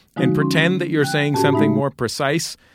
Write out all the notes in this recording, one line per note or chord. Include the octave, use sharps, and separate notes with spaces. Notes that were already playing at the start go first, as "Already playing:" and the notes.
D3 F3 G#3 D#4 F#4
C#4 C6
G5 F#6
A2 C#4 F#4 G4 A5
G#3 A3 D#4 E5 B5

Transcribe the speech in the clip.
and pretend that you're saying something more precise